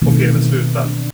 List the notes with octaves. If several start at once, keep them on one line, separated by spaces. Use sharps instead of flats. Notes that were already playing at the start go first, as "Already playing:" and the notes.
B2 D#3 E3 A3 C4
D4